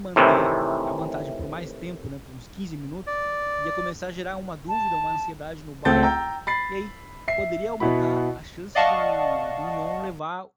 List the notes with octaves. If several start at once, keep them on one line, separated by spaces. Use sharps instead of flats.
A2 C3 D#3 E3
D5
A5
C#2 A3 C4 G6 A6
G5 A#5 E6 G6
B5 A6 C7
E5 C7
B2 B3 E4 F#4 B5
D5 D#5 F5 F#5 A5 C#6